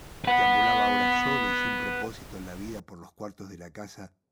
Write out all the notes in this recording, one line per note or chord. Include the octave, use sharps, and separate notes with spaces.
B4 F#5